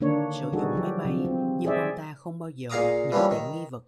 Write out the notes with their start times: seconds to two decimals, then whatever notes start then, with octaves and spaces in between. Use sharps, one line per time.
0.01 D3 D#3 A#3 D4 C#5
0.53 E3 G3 D#4 F#4 G#4 A4
0.73 F3 F#3 G4
1.05 C3 F3
1.25 C4
1.65 G#4 C5 D5 E5
2.70 A#2 G#4 F5 A#5 D6 D#6
3.12 E3 F3 G3 A#3 C#4
3.31 D#3